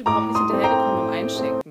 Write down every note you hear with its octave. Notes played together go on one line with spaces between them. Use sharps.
A2 A#5 D6
C6 D#6
A3 C4
G5 A#5
A2
A3 C4